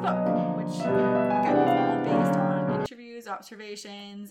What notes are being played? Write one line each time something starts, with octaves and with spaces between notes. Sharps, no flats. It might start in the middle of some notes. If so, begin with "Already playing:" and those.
Already playing: B2 F#3 B3 G#5
D#5
D3 F3 A#3
E5
B2 G3 B3 D#5
D#5
E5
G#5
C3 E3 G#3 B3 D4 G5
F#5
F5
G5
D3 F#3 A#3 C#4
G5
B2 G#3